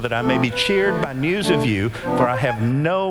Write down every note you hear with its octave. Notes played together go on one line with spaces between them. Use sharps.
C3 F3 A3 C4 A4
B4
D3 F3 A3
D3 A3 D4
C3 F3 B3 D4 C5
B4
C5
G#5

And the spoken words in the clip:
that I may be cheered by news of you, for I have no